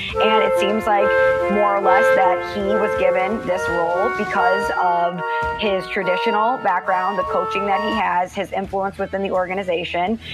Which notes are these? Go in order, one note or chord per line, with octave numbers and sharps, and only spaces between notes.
A4 C5
F4
A4 C5
F4
A4 C5
F4
A4 C5
F#4
A#4 D#5 A#5
F#4
A#4 D#5 A#5
F#4
A#4 D#5 A#5
F#4
A#4 D#5 A#5
A4
D#5 A#5 C#6
A4
D#5 A#5 C#6